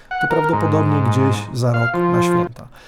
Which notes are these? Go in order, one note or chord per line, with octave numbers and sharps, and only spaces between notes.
F#5
A#4
G#2
F5
F3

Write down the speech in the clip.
to prawdopodobnie gdzieś za rok na święta.